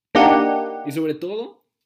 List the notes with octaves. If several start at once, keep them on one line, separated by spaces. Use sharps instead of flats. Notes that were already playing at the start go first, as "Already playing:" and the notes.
A#3 D4 D#4 G4 F#5